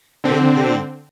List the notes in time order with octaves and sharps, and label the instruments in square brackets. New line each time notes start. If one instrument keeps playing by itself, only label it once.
[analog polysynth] D3 C4